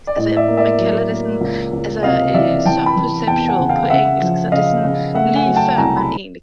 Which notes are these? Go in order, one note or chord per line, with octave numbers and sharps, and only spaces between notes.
D5
A2 D#5
D5 E5
A#3
D5 E5
F#3
A#3
C#2
C#2
C3 D#5 F5
E3 D5 E5
E3 G5 A5
A5 B5
E3
E2 G5 A5
F#5 G#5
C#3
F5 G5
C#3 E5 F#5
F3
C#3 D#5 F5
C#3
A3 E5 F#5
F#5 G#5
F#3
G5 A5
C2 G#5 A#5
B5